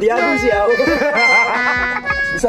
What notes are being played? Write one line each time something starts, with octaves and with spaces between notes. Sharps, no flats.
G#4
D5
C6
B3
C#5